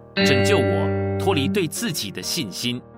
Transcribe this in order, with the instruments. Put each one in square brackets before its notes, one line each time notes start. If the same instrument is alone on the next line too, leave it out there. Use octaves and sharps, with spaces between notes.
[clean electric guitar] G2 G3